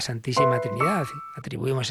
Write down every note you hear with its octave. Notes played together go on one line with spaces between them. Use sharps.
B4 E5 C6
C#6 D6 E6 C#7